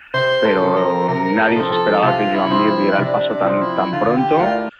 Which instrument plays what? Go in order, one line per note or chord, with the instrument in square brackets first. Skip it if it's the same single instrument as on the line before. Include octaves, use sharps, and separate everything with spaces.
[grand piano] C3 [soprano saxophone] C5
[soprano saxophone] A4
[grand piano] F3 C4
[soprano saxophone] A#4
[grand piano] C3 [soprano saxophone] A#4
[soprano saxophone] A4
[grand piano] F3 C4
[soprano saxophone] A4
[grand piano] C3 [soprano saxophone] F4
[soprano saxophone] E4
[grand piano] F3 C4
[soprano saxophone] E4
E4
[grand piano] C3 [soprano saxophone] D4
[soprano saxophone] D4
[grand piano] F3 C4
[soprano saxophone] E4
[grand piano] D3 [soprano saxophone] F4
[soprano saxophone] G4
[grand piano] A3 E4 A#4 D5 [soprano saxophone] F4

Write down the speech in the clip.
Pero nadie se esperaba que Joan Mir diera el paso tan, tan pronto,